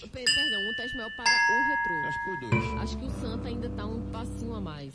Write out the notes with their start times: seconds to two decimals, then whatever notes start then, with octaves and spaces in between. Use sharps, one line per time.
0.27 A6 F7 F#7
1.26 A#5 G#6 C7
2.52 C#2 A#2 A3 B5 D7
3.04 B1 G2